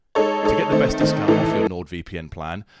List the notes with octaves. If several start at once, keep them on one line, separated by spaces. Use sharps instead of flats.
G#3 D#4 A4 C#5
G#3 D#4 A4 C#5
D#3 A3 C4
D#3 A3 C4
A2 E3 A3 D#4 A4